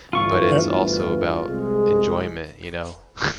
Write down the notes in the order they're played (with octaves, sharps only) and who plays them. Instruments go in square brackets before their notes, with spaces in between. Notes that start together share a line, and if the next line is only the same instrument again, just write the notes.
[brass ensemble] G1 D2 E3 [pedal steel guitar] F4 C#6
[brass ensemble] C2 G#3 G#4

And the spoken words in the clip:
But it's yeah. also about enjoyment, you know.